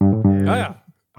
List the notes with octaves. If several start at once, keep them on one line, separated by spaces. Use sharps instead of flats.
G2
A2
G2